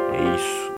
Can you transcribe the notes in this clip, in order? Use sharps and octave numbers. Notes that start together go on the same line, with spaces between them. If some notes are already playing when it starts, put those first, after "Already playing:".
Already playing: F4 G4 C5 D5
G4
F4
G4